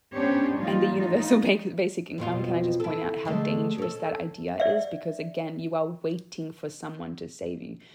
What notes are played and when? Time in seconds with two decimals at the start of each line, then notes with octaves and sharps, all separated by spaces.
0.13 B3 C#4 D4 G4 C5 C#5
0.57 E3 F#3 G3 A#3 D#4 F4
0.96 G#3 A3 D4 D#4 F4
2.18 F2 B2 F4
2.80 E4 A4
3.25 D3 G#3 A3
3.78 C#4 A4
4.60 D5 E5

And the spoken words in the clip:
and the universal basic income can i just point out how dangerous that idea is? Because again you are waiting for someone to save you.